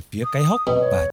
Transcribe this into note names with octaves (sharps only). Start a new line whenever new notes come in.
D#6
B2
C#5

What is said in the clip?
phía cái hốc và